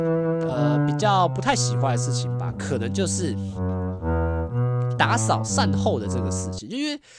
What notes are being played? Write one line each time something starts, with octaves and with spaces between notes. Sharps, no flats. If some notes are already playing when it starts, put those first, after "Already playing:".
Already playing: E3
D3
C3
B2
G2
F#2
E2
B2
A2
G2
F#2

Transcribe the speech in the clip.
呃，比较不太喜欢的事情吧，可能就是。打扫善后的这个事情，就因为